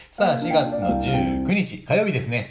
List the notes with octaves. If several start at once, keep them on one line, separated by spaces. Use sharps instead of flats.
A#3 F5
D4 F5
G5
D4
D5
F5
C2
F5
C4 G5